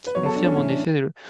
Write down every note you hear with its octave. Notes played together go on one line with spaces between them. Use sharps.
B4
B2 F#3 C#5
A4
D4
C#4
A2 E3 C#4
D4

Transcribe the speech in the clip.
qui confirme en effet